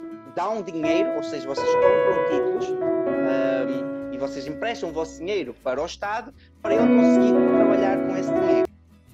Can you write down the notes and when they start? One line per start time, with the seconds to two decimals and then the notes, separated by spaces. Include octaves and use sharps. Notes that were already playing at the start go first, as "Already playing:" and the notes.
Already playing: E4
0.83 E4
1.57 B4
1.74 B4
1.82 C#5
2.06 B4
2.32 F#4
2.56 F#4
2.81 E4
3.06 C#4
6.64 E4
6.71 C#4
6.79 B3
6.97 E4
7.15 F#4
7.35 C#4
7.48 C#4
7.53 E4
8.27 E4
8.36 F#4
8.42 E4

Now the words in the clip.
dão dinheiro, ou seja, vocês compram títulos um, e vocês emprestam o vosso dinheiro para o Estado para ele conseguir trabalhar com esse dinheiro.